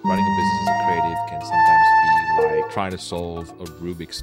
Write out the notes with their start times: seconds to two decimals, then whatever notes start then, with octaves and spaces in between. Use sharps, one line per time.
0.04 G3 A#5
0.67 F5
1.50 A5
2.38 A#4